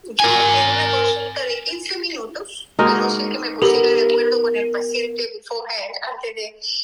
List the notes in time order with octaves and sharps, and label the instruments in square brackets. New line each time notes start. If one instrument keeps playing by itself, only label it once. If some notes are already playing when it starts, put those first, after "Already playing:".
[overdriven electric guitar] A#4 G#5
[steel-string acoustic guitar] G#3 A#3 [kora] D#4 F#4 A#4
[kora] B3 [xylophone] G4 A4 [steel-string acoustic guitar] A#4